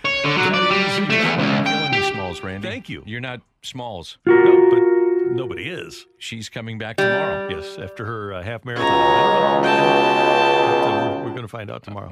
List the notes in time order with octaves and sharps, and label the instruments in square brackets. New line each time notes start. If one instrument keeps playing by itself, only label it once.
[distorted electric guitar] C#5
D3
F#3
D5
G3
A3
E2
C#2
G5
G4
[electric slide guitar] F4 F#4 A#4
[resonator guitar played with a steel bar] G3
[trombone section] C#2 B2 [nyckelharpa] C#5 A#5
[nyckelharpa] G5 A5